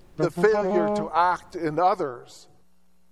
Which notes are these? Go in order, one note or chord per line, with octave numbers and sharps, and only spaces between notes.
D#3
F3
G#3
F#3
G#3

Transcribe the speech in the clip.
the failure to act in others